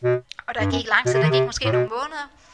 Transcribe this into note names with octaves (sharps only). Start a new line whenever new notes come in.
B2
G2
F#2
B2
C3
D#3
C3
A2
B2